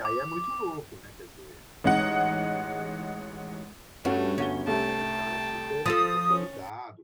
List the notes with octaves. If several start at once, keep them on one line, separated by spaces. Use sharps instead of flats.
D6
A1 G#3 D#4 F#5
G2 A3 C#4 F#4
G1 C#4 F#4 G7
C2 A3 G5 A5
F3 F4 A4 D#6 A6
C#4